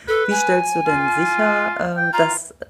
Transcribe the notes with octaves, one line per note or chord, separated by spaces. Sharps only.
A4 B4
G#5
F4
G5
F4 A#5